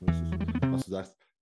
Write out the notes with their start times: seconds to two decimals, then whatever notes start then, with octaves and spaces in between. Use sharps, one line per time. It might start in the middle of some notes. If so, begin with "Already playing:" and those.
0.07 E2 E3
0.32 F#3
0.40 G3
0.48 A3
0.55 B3
0.62 C3 C4